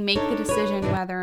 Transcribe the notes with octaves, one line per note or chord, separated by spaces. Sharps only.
D4 D#4 A4 C#5
B4 C#5
G2 B2 E3 D4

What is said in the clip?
make the decision whether